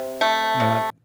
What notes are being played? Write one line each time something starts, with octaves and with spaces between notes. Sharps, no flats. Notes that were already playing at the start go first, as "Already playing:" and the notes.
Already playing: C3
A3
C3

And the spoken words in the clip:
not